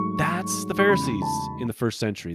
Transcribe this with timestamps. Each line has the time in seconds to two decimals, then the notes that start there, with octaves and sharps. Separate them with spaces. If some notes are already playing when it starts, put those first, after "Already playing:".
Already playing: G#2 F#3 A3 C#6
0.79 C#6
0.89 E2 C#3 E3 G#3 B5
1.22 A5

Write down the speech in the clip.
That's the Pharisees in the first century.